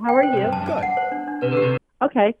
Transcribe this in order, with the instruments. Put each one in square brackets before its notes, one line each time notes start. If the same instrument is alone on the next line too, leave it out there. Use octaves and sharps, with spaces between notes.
[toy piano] G5
C5
[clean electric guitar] C3
[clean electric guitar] G2 [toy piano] C5
[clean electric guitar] F#2 [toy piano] A5
[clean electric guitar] G2
[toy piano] A5
F#5
C5
D4
D4
[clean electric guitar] C3 [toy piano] B4
[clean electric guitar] D3
[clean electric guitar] C3 [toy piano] G4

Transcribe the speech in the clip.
How are you? Good. Okay.